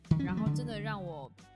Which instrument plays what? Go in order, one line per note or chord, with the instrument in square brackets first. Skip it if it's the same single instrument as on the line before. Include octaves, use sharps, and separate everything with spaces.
[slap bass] D#3
C#4
F#3
A3
D3